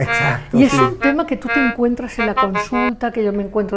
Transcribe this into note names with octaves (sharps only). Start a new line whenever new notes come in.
A#3
C#4
C4
A#3
A#3
A#3
C4
G#3
G#3